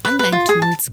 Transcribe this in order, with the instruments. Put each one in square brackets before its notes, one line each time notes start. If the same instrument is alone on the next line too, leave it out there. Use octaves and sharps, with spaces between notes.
[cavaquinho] B4
B4
F4
G#4
A5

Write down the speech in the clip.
Online-Tools